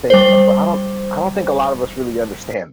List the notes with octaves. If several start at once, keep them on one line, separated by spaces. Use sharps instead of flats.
G3 C5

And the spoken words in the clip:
think, but I don't, I don't think a lot of us really understand